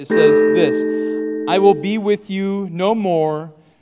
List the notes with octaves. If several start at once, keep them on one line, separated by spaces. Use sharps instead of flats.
A3 D#4 G4 A4 G6 A#6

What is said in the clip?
It says this I will be with you no more